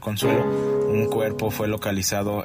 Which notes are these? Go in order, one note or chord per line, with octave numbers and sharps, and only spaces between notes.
C#3 G#3 B3 G#4 C#5 A5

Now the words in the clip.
Consuelo un cuerpo fue localizado